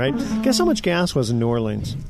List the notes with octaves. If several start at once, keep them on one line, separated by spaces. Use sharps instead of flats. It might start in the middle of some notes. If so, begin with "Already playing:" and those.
D4
A#3
C#4
G#3
A3